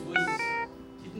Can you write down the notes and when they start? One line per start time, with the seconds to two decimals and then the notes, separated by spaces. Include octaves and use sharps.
0.16 F#5
0.28 A4
0.39 A#4